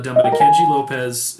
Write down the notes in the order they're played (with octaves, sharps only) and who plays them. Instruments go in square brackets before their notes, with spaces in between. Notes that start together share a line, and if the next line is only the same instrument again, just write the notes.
[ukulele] D#5
G4
A#4
G#5